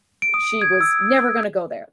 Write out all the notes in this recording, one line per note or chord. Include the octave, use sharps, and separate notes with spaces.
D7
D#6
G#6
E6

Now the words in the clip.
she was never going to go there.